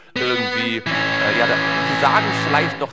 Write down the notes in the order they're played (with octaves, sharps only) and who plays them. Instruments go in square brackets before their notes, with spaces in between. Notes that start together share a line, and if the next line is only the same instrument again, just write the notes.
[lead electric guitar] B3
E3 C#4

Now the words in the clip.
irgendwie, äh, ja, da, sie sagen vielleicht noch,